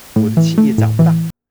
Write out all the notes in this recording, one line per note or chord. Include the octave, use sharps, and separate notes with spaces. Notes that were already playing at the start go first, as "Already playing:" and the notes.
A2
E3
A3
A2
E3